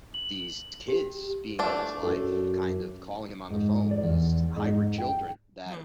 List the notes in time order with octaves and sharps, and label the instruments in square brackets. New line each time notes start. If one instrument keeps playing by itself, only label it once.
[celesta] F#7
G4
[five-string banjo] A3 D4
[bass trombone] F#2 [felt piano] A4
[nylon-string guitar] G#2
D5
E2
G#2
G5